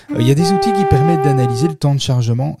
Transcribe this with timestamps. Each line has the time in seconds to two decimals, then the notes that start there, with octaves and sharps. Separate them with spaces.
0.08 D4
0.15 D#4
0.37 G4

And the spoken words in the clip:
Euh, il y a des outils qui permettent d'analyser le temps de chargement